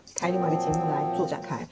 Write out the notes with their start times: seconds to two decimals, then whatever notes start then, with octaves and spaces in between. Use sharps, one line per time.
0.21 A#2 F3 F#3 C4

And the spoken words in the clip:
开另外一个节目来做展开。